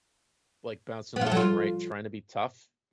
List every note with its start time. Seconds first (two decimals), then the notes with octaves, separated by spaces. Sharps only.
1.16 B3
1.21 F4
1.26 A4
1.32 F#3
1.37 F4